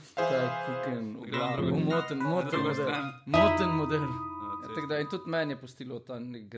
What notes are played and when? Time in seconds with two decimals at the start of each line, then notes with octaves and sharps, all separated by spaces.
0.17 E3 G#4 C5 E5 F5
1.34 B5 C6 E6 A#6
1.58 F2 A2 C3
1.90 B4 D#5 F#5 C6 F6 A#6
2.20 C#4 B4
2.53 A2 C5 D5 C6
2.95 F5 D#6
3.34 F2 D#4 E4 E5 B5 D#6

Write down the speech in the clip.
ta fucking umoten, moten model. stran. Moten model. A, Ja, cesta. tako da, in tudi meni je postilo ta